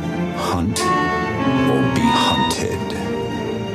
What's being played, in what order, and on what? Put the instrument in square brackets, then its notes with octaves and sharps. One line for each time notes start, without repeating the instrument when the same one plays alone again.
[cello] F#4
C3 C#4
[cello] B3 [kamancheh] A#5